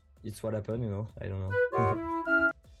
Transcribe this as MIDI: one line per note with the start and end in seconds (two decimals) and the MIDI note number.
1.51 1.64 71
1.73 1.94 65
1.73 1.94 67
1.73 1.94 70
1.73 1.94 73
1.73 1.94 75
1.73 1.94 78
1.94 2.21 64
2.26 2.47 61
2.26 2.47 64
2.26 2.47 76
2.26 2.47 89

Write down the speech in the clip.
it's what happened, you know. I don't know.